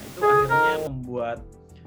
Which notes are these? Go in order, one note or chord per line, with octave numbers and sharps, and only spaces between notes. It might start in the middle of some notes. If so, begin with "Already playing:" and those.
F2 G#4
D#3 A#4